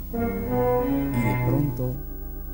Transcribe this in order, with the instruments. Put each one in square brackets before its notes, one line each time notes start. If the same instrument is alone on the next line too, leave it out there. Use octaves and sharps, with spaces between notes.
[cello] G2 [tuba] A#3
[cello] B2 [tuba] B3
[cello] C#3
B2
[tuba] E3